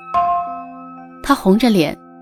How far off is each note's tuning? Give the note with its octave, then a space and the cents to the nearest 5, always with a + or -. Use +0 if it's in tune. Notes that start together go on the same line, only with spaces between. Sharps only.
F5 +0 C6 +20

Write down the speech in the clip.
他红着脸，